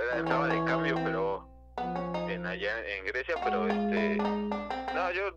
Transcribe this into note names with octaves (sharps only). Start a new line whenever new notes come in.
E3 C#4
C#4
D4
C#4
C#4
C4
F3 B3
C#4
D#4
F4
G#3 F#4
F4
E4
D4
D#4
D4
C4
C4